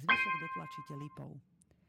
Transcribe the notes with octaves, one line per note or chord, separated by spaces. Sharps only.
C6 G6 C7 D7 D#7